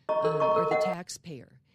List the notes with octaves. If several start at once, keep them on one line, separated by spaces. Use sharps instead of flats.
D#5 A#5 C#6
A#4
D#5 A#5 C#6
A#4
D#5 F#5